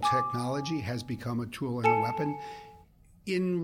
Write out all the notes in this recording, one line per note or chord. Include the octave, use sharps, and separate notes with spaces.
G#5 D6
A4 G#5 A5 C#7